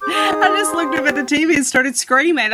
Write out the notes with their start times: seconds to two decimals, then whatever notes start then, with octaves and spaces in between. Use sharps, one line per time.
0.01 G#4 C5 D6 G6
0.12 D#4 G#4 D#6
0.67 G4 C5
1.06 G4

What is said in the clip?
I just looked up at the TV and started screaming.